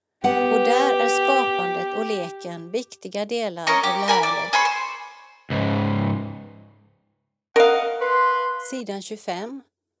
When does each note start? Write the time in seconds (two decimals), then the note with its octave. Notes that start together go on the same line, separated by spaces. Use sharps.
0.24 B3 G4 F#5
3.67 C#4 A#4 D#5 C#6
3.83 G4
4.08 A#4 G#5 B5
4.23 D5
4.53 G#4 C5 B5 C#6
4.65 C5
5.50 C#2 G#2
7.56 A#4 D#5 F5 F#5
8.01 B4 C6